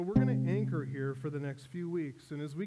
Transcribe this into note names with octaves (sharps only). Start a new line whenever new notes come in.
C3 G#3 C4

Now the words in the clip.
we're going to anchor here for the next few weeks. And as we